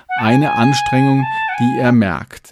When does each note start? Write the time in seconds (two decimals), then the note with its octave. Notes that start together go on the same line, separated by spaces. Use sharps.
0.09 F#5
0.19 A5
0.26 G#5
0.41 G#5
1.22 A5
1.49 F#5
1.54 G#5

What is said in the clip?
eine Anstrengung, die er merkt.